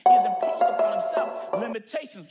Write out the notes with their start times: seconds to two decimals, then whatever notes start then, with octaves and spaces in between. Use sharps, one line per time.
0.06 F#5
0.42 E5
0.61 F5
0.79 E5
1.17 E5
1.53 D5